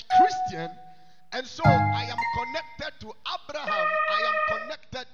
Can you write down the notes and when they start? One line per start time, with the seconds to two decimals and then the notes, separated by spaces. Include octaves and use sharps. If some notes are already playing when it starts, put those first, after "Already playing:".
0.10 F#5
1.64 G#2 D#3 F5 G#5 C7
2.18 A#5 C7
3.67 D#5